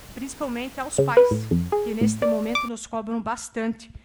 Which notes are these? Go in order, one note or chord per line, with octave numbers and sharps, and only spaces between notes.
C#3
B4
A2
F2
G#4
A2
D5
D6